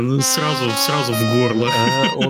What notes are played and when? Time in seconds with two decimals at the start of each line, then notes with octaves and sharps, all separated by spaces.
0.19 C4
0.67 C#4
1.12 D#5
1.67 A#5